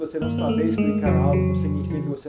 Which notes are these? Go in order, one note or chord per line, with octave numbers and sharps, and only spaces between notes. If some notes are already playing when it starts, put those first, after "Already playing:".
G2 D#3 A#3
A#3
A3
G#3
F2 C#3 E3 F#3
F#3
C#3 E3